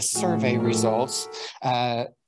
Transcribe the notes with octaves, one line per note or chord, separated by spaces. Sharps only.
A2 F3 G#3 F#4 G#4
A#4
G4 A4